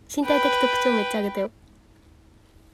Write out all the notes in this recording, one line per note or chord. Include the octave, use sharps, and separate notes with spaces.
B4 G5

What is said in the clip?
身体的特徴めっちゃ上げたよ。